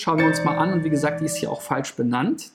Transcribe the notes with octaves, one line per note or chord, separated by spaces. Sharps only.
E3 G#3 D#4 C5 D5 A6 C#7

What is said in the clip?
Schauen wir uns mal an. Und wie gesagt, die ist hier auch falsch benannt.